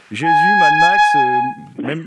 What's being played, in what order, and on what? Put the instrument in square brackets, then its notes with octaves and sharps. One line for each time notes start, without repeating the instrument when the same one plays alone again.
[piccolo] G#5